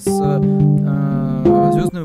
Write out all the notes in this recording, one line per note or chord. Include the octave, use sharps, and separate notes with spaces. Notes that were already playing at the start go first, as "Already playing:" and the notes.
G3 G4
D3
G3
D3
D3
D3
A#3
A#3
G#3 F4
D#3